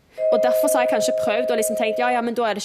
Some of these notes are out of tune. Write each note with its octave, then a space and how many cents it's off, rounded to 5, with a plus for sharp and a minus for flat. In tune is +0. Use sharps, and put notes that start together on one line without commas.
C5 +0 D#5 +30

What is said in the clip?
Og Derfor har jeg kanskje prøvd å liksom tenkt ja, ja, men da er det